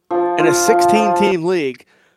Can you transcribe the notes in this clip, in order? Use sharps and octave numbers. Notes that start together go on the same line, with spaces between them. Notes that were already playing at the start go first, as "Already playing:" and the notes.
F3
F4
F3
F3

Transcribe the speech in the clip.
In a 16 team league,